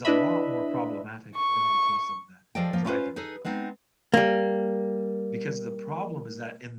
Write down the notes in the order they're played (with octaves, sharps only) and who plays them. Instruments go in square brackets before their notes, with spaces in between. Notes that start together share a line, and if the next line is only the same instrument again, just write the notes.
[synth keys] D4 E4 B4 D#5 E5 B5
[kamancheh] C#6
[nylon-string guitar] F3 G#4 A4 D5 D#5 G5
F3 A#3
B3 C#4 F4 F#4 B4 C5
D#4 G#4 A4 B4
G#3 B3 C4 D#4
[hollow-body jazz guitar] G3 A#3